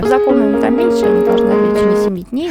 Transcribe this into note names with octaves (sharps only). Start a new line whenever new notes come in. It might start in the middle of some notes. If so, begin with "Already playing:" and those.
G#4
C#4
A#3
A#3
G#4
A#3
G#3
G#3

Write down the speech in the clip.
по закону им там меньше, они должны ответить в течение 7 дней.